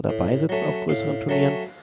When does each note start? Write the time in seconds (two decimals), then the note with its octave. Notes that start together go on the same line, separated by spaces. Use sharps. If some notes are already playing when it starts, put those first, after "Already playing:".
0.09 A2
0.49 F#3 A3 C#4
0.89 A2 F5
1.29 F#3 A3 C#4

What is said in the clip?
dabei sitzt auf größeren Turnieren,